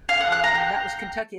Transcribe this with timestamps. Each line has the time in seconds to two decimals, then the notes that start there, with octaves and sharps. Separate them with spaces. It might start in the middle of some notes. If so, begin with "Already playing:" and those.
0.09 F5
0.20 F#5
0.32 F#6
0.44 A#5
0.55 G5